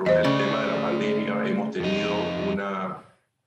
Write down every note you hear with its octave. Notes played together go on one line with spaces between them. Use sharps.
E2 C5 D#5
C#3 A3 D5
F2 D#4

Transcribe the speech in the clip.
el, tema de la pandemia, hemos tenido una,